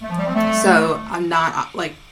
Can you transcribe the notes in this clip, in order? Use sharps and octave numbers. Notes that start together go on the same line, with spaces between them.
A3
F3
G3
C4
A3